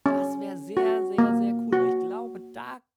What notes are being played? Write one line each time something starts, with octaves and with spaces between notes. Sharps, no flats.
C#4
F#4
A#3
F#4